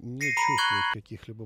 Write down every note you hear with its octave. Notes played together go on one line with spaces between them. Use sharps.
A#6 C7 C#7 D#7
A#5 B5 D#7
C#6 F#6 G#6 F#7 G7